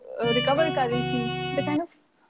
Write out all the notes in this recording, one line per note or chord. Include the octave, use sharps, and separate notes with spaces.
C#2 C#3 E3 B3 D5
F#4
C#2 C#3 E3 B3 F#4
B2 F#3